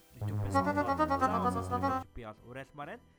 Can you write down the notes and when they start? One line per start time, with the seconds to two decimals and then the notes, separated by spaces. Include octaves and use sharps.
0.21 G#2
0.32 G#2
0.43 G2
0.54 F#2 C#4
0.66 D4
0.70 G2
0.76 D4
0.79 F#2
0.87 F2 C#4
0.99 D#4
1.01 E2
1.10 F2 C#4
1.21 F#2 C4
1.32 A#3
1.43 B3
1.54 A#3
1.71 B3
1.82 C#4
1.88 C4